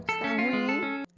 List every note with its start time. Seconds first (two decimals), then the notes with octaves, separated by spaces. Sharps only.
0.09 A4
0.24 C#4
0.38 F4
0.53 G#3
0.69 A4
0.83 C#4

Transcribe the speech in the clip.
Está ruim, hein?